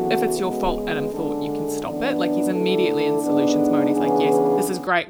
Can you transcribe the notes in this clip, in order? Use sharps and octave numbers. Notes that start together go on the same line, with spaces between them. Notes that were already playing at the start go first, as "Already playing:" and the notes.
Already playing: C#3 E3 B3 F#4 A4
C#3 G#3 B3
F#2 D3 G#3 D4 A4
F#2 E3 B3 D4
D3 A3 E4 A4
G#2 G#3 B3 D4
C#3 E3 B3 D4 G#4